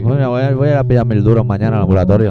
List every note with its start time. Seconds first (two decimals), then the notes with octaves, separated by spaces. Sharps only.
0.08 B2
1.63 C3
1.82 F3
1.89 F#3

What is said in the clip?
Bueno, voy, a, voy a ir a pillar mil duros mañana al ambulatorio.